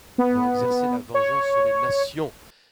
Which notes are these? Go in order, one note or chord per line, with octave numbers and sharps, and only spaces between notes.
B3
C#5